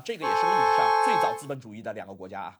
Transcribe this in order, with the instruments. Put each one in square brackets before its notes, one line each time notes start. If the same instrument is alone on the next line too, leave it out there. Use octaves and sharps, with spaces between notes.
[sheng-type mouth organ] A4 C5 G#5 C#6